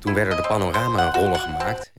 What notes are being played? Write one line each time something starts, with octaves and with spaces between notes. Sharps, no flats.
E4
D#5
C4
C5
F#5
F#4
F#5
C4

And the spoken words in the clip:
Toen werden er panorama-rollen gemaakt.